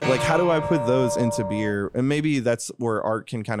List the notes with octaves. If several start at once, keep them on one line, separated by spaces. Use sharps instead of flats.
D3 F3 A#3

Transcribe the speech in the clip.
like how do i put those into beer and maybe that's where art can kind